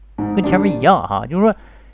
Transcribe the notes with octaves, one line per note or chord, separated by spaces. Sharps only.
G#2
D#3 G3 D4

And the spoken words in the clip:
跟前面一样哈，就是说。